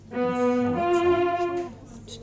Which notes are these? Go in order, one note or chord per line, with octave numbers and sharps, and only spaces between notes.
B3
F4